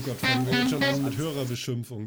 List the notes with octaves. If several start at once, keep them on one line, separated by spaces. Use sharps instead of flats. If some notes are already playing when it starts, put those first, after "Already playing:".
C4
B3
C#4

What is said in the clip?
Gott, fangen wir jetzt schon an mit Hörerbeschimpfung.